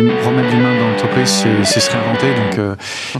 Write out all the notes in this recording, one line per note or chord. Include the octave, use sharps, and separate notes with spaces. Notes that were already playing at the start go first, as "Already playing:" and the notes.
Already playing: A4
B2
D3 B4
A4
B4
G2
G3
D3
E5
D5
F#2 C#5
F#2 B4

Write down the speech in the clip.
remettre du main dans l'entreprise, c'est se réinventer. Donc, euh,